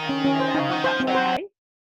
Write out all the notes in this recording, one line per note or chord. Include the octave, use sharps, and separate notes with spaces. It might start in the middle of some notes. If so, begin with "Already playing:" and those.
Already playing: D#3
C#4
C#4
C5
C#3 D#4
D#3 F#5
F3 C5
C4
F#3
C5